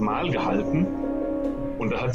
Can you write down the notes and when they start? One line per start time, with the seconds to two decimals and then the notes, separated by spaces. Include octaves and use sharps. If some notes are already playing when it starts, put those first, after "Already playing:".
Already playing: C4 C#4
0.12 C#4
0.20 D#4
0.30 C#4
0.40 D#4
0.48 C#4
0.57 D#4
0.67 C#4
0.76 D#4
0.86 C#4
0.94 D#4
1.03 C#4
1.14 D#4
1.22 C#4
1.45 C#4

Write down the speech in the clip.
Mal gehalten. Und da hat